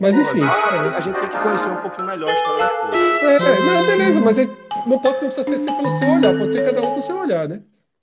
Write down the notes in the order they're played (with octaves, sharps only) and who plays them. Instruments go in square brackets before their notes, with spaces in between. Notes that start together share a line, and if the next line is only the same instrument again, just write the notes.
[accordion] B4 A#5
G#4 A#4 E5 C#6 D#6 F#6
C4
D4 F#4 G4 C5 D5 D#5
F3 G#3 A#3 D4 D#4 F4
[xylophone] E6
A4 B4 G#5 A6 C7 G7
D6
A4 A#4 F5 A5 E6 F#6
[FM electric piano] F4 G#4 [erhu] E5
[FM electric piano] F3 F#4 [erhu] C5
[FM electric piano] G#3
[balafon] G#5
C5
D4
G#5
D#3
C4
A4
C#5
G#5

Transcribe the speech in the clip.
Mas enfim. É. A gente tem que conhecer um pouquinho melhor a história das coisas. É, não, beleza, mas é, não pode não precisa ser pelo seu olhar, pode ser cada um com o seu olhar, né?